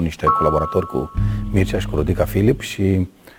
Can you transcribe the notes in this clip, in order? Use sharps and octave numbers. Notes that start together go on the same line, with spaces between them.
C#6 E6
E1 G#2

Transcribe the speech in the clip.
niște colaboratori, cu Mircea și cu Rodica Filip și